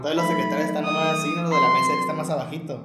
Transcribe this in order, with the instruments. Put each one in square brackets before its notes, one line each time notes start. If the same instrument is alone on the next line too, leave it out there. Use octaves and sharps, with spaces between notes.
[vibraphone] F#3 A3 D#4 A4 E5 [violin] B5
[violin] D#6
[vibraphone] F#3 C4 F#4 B4 [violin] C6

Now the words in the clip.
Todos los secretarios están nomás así, no los de la mesa que están más abajito.